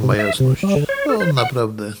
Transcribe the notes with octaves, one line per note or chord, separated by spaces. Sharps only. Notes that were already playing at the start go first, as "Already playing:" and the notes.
C3
E5
C3
G3
D3
C#5
A4
C5
F#5